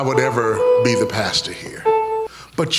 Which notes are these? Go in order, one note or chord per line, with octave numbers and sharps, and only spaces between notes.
A4
B4
A4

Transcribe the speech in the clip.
would ever be the pastor here. But